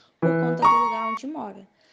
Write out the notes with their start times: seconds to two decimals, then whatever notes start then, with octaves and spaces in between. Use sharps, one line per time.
0.22 E3
0.62 A#5 C#6